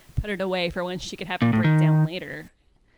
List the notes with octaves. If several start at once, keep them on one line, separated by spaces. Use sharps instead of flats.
A#2
A2
D#3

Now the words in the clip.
put it away for when she could have a breakdown later.